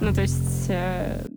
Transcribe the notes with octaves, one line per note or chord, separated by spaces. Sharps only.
F1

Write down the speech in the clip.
ну, то есть, э,